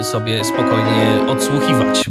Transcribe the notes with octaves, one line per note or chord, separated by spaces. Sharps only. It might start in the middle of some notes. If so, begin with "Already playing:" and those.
Already playing: D#4 F#4
C#4 E4
C4 D#4
C#4 E4
A3 C#4
G#3 C4
G#3
G#3 C4
C4 D#4
D#4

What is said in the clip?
sobie spokojnie odsłuchiwać,